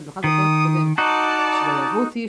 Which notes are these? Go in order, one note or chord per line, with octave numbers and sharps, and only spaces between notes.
D#3 D#6
D#4 F#4 D5 A5